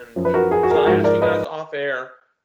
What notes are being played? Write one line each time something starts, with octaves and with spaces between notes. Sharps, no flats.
F#2 F3
B4
F#4 A#4
G#4
F#4
A#4
G#4
G#2 F3 F#4 A#4
A#4 D5
B4 D#5